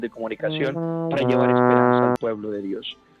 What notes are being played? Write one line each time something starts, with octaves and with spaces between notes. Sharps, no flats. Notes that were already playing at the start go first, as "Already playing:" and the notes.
D#3
E3
B2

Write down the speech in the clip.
de comunicación para llevar esperanza al pueblo de Dios